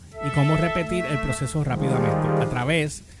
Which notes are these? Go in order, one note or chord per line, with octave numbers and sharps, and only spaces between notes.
A4 E5
A3 E5
D#3 F3 G3 G#3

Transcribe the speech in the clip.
y cómo repetir el proceso rápidamente a través